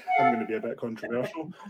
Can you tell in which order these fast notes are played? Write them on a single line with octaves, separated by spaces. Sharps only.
F#5 F5 A4